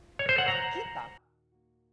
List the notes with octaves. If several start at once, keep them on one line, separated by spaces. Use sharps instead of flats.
C#5
C5
F#5
A#5